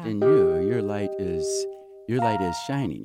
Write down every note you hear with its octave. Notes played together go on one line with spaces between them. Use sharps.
G4 D#5 G5
F5 A#5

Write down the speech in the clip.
it in you, your light is your light is shining.